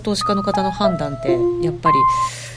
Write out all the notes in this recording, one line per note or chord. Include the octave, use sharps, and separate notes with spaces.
D#6
G#5
E5
F4
C6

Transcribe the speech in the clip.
投資家の方の判断ってやっぱり